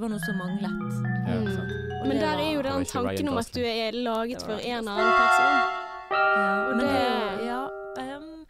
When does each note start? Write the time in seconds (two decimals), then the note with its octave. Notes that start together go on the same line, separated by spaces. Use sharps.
0.11 E3
0.23 F3
0.48 G#3
0.65 F4
0.81 B2
1.05 F#3
1.25 F2
1.46 G4
1.69 G#4
1.90 F#5
2.05 G#4
2.29 A#5
4.97 F#4 E5 F5 A5
6.11 G4 D#5 E6 F6